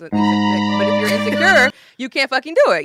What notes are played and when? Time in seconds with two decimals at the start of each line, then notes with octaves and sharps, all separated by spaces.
0.12 G#2 A#5 B5
0.67 D5
1.34 F#6